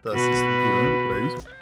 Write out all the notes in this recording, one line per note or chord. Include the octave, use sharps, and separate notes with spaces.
B2 F#4 B4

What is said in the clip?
Tá se estruturando para isso,